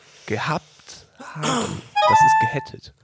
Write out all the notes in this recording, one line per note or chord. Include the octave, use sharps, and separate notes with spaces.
G#5
D#5
B5
A5